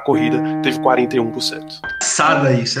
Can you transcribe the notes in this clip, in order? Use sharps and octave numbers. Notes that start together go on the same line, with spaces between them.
D#3
G6
C#4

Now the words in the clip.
corrida, teve 41%. Sada isso,